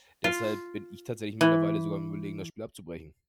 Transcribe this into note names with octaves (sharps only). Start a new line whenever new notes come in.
F4
E3